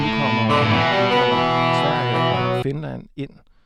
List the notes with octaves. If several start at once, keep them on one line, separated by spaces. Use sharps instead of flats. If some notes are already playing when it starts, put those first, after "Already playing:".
Already playing: A2
B2 D3
A2
B2 E3
G3
B3
E3
E3
F#3